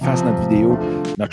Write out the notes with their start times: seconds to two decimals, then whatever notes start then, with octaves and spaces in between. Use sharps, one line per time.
0.01 C3 F3 C4
0.69 D3 A3 F4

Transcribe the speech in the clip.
fasse notre vidéo, notre